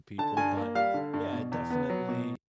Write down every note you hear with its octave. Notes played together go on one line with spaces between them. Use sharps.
D3 A5
G2 G#5
A#3
G3 F5
D3
G2
B2
E2
B3
F#3
B2